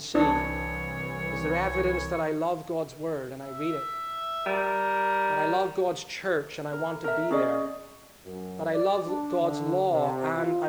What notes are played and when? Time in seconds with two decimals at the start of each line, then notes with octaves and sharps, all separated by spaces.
0.15 C2 E3 D4 C#5
3.41 E5
4.46 G3 A#4
6.72 A#4
7.04 A#4 E5
7.31 C#4 G#4 D5 D#5
8.23 F#2
8.70 D5
9.05 D4
9.40 D3
9.89 C3
10.33 F4